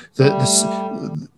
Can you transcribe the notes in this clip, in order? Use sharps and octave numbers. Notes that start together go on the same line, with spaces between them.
G3 A3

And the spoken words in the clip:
The the